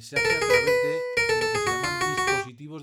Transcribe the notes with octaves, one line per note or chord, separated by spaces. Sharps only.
A#4
A4
A#4
G#4
B4
A#4
B4
A#4
A4
A4
G#4
F#4
F4
F#4
F#4
G4